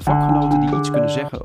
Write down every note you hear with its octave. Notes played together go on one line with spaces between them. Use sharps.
D3 D4
D4
D4
G#4
D5